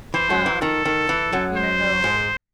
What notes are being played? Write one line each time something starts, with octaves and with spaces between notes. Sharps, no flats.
E3 C5
F#2 F#3
E3
D#3 A4
D#3
E3
F#2 F#3
C5
G#2 G#3